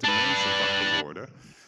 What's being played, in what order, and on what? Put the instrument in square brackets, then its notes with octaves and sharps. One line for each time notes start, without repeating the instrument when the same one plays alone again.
[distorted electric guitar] D4 B4